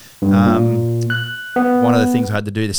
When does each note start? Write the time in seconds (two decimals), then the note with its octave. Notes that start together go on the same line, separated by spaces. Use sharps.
0.22 G2
0.46 A#2
1.10 F#6
1.56 B3